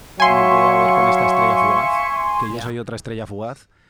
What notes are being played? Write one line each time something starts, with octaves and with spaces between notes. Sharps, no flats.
F#3 E5 F5 G#5 C6 C#6